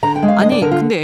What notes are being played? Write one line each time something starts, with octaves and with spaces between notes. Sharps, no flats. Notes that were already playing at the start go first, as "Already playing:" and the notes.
D3 A#5
G5
G#3
F5
D3 D#5
D5
D3 A#4
F4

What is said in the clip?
아니, 근데